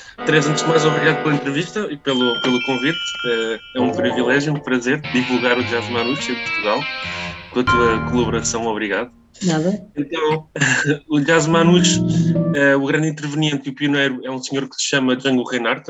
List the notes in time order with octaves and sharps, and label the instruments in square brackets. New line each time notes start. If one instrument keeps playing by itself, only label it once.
[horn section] B2 D3 G#3 A#3 B3
[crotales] G7
F6
D7
E7
F#7
F6
[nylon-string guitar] C#3 C4 F4 A4 D5
G#2 F3 F#3
F2 B2 D3 C4 A5
[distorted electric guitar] D#2
B2
G5
G#2
C#5
A#3
E4
D#5
C4
F2
[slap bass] D#1 F#2 [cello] A#2 [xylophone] C6 F6 D7
[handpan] E5
G3
F3
D#4
A#2
E3
B3
D5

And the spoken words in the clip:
Teresa, antes de mais, obrigado pela entrevista e pelo, pelo convite. É, é um privilégio, um prazer divulgar o Jazz Manus em Portugal. Com a tua colaboração, obrigado. Nada. Então, o Jazz Manus, é, o grande interveniente e o pioneiro é um senhor que se chama Django Reinhardt,